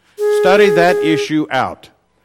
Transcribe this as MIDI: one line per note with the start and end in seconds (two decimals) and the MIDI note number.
0.19 0.83 68
0.88 1.22 68